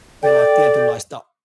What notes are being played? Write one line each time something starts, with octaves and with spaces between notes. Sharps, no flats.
A4 D5 G5